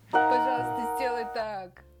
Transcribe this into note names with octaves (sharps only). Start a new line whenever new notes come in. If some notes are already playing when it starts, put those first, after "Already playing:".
D#4 A#4 F5 F#5